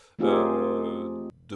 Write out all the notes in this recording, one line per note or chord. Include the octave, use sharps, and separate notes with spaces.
A3 C4 D#4 F4 G4 G#4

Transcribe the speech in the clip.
euh, de